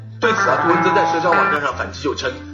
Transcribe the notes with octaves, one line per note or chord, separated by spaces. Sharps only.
A3
G3
D3
D3
E3
G3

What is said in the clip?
对此啊，杜文泽在社交网站上反击，就称，